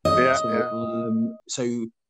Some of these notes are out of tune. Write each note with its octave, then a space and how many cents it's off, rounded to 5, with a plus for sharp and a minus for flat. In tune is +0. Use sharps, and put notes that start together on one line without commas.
D#5 +5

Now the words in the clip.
Yeah, so, yeah. Um, so, I